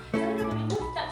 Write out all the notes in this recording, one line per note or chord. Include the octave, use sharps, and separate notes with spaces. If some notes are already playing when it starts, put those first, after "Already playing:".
A3 C#4 E4 A4
A2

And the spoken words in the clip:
¿Sabés lo que me gusta?